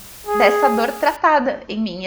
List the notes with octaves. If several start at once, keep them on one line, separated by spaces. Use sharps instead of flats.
G#4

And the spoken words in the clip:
Dessa dor tratada em mim.